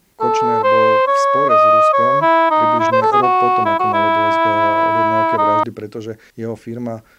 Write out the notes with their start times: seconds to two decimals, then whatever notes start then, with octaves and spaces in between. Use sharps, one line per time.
0.21 A4
0.63 C5
1.07 C#5
1.50 D#5
1.93 C#5
2.22 E4
2.51 D#4
2.79 E4
2.92 C5
3.02 A4
3.12 G#4
3.22 F#4
3.65 E4
3.79 F#4
3.93 E4
5.38 D#4